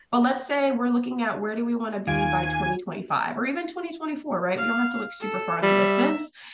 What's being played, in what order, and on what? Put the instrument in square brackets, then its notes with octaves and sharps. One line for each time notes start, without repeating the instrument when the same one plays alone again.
[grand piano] D#2 F4 D7 [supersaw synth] G#5
[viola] F5
A4
[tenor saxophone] G3 [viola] E5